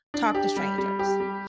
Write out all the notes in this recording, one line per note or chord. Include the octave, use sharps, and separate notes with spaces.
D4
G4
G3
G3
G4
G3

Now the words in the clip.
talk to strangers.